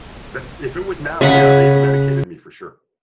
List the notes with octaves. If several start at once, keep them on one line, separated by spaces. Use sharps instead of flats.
C#3 F#5 B5